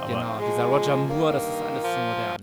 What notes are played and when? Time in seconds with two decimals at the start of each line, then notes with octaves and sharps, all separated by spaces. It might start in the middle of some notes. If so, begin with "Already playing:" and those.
Already playing: G#2 F3 C4
0.38 A#2 F3 G#3
1.09 G2 D#3 A#3
1.79 A#2 F3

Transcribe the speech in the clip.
Aber genau, dieser Roger Moore, das ist alles so modern.